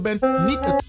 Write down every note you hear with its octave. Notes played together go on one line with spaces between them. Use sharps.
C4
C#4